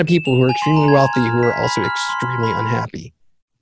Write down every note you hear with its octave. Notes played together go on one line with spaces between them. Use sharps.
E7
F7
G#5
C6
A#5
G#6
F6
B6
B5
F6
C6
B5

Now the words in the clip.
of people who are extremely wealthy who are also extremely unhappy.